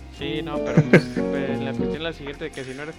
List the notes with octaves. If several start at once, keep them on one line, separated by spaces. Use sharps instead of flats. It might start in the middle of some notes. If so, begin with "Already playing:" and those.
E3
A3 D4
B2
F#3 A#3 C#4
A#2
F#3 A#3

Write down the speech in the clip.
Sí, no, pero pues, pues, la cuestión es la siguiente, de que si no eres